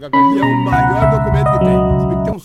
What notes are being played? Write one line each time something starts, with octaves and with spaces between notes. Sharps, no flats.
C#4 B5
B2 A#5
C#2 F#5
C#2 E5
C#2
D#5
F#3
C#2